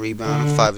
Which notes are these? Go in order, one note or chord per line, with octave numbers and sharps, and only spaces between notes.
D3